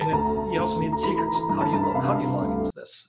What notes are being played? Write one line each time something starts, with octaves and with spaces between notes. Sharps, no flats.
A5
D2 A#5
D2
D2
D2
A#5
E3 B5
A#5
E3
A#5
G2 A#5
A5
G2 A#5
B5
C3 F5
C3
D2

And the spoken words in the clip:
And then you also need the secrets. How do you how do you log into this?